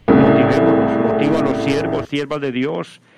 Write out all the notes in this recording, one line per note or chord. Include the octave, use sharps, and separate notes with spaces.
C2 A2 C#3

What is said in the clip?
motivémonos, motivo a los siervos, siervas de Dios